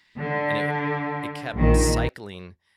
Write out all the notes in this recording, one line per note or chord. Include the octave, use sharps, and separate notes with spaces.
D3
A#1 D#3